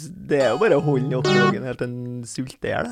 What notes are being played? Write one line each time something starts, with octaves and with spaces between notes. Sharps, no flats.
G#4 F#5
D3
G3 D#4 F#4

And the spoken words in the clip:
Det er jo bare å holde den i oktogongen helt til den sulter i hjel.